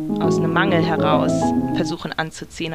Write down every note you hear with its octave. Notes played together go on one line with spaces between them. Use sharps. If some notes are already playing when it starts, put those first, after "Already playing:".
Already playing: D#3
G#3
A1 F#4
E3
E3
G#2
G#2 G#4
A1 C#5
C4 D#5
A1 E5
E2 G#5
C3
D#3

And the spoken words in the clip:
aus einem Mangel heraus versuchen anzuziehen.